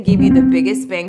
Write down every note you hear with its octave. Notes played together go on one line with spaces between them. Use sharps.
F#3
C4
C4